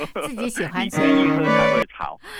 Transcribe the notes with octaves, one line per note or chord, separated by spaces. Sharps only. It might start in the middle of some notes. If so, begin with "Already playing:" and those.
D#3 C#4
A3 B4 C#5 D5